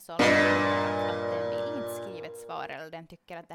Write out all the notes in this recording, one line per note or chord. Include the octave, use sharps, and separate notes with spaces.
G2 A#2 B4 D#5